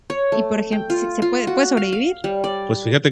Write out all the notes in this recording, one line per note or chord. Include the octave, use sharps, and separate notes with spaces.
C#5
A3
G5
F4
F4
F#4
F5
F5
G3
D5